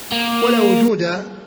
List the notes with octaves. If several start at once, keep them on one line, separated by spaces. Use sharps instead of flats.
A#3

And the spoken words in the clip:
ولا وجود